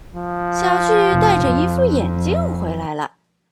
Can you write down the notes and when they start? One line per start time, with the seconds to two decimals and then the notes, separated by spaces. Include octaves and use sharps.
0.15 F3
1.12 F1
1.44 F2